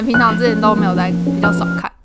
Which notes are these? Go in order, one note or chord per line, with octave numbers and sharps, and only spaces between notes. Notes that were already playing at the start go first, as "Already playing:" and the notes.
F3 F#6
F3
C#4
A#3
F3
F3
F3
C#4
F3 F6
F3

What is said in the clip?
你平常之前都没有在比较少看？